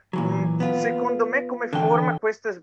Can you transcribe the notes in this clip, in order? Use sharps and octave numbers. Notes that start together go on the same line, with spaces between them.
A#2 E3 F#3
B3 F4
D3 E3 G5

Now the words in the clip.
mh, mm, secondo me come forma questo è...